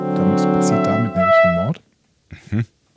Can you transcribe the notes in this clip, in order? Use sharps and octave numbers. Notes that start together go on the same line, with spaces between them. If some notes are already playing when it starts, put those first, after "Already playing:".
Already playing: D3 F#3 C4
E5
E5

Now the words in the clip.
Damit passiert damit nämlich ein Mord.